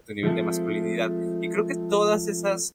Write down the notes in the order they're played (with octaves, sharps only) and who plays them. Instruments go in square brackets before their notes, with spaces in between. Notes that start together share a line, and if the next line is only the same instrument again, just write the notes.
[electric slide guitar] F3 G#3 A3 C4 D4 A4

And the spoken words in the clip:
tu nivel de masculinidad. Y creo que todas esas,